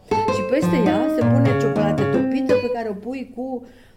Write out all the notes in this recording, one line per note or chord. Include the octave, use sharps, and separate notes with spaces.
A4
C5
F3
D#4
A#2
C#3
D#2
C#3
C4
B4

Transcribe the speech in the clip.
Și peste ea se pune ciocolată topită pe care o pui cu